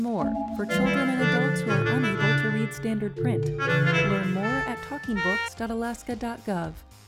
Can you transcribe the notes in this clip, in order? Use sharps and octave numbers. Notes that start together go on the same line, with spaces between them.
A3 C#4
E3 G3 F4
E4
F4
D3 F3 D4
A#2 D3 C#4
D4
E4
C#3 D4
A#2 D3
C#4
C#3 E3 D4
F4
E4
A4
A#4